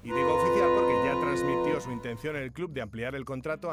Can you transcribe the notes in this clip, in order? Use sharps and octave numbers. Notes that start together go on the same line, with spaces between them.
F2 F4 B4 A#5